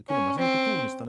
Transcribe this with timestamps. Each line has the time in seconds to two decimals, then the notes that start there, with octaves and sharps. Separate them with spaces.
0.09 C#4
0.39 C4